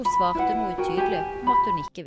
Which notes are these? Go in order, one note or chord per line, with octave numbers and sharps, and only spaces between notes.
B5
E4 B4 F#5
F#4 A#4 G5 G#5
G4 G#5
B5